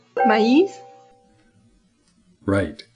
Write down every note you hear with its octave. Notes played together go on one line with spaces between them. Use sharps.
B4 C#5 G5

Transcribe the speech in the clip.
¿Maíz? Right.